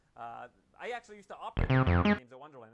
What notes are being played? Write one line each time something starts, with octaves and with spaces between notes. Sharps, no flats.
E1
C3
F2
G#3